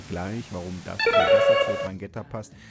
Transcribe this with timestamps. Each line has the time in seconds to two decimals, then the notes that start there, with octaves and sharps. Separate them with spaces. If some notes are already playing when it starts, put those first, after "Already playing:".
1.00 A5
1.06 A#4
1.13 E5
1.20 F#5
1.27 C#5